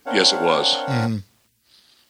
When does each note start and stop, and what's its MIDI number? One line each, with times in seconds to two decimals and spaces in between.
0.06 1.05 60
0.06 1.05 62
0.06 1.05 70
0.06 1.05 73
0.06 1.05 77
0.06 1.05 78